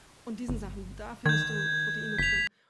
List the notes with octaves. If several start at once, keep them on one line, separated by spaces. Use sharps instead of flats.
G1
D#3 G6 G#6
G1 B6 F7